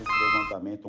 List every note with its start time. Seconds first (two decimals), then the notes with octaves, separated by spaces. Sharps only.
0.06 D#6
0.09 C6
0.13 E6